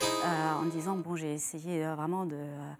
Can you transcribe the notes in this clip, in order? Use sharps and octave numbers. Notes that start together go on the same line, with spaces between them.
D#4 E4 G#4 C5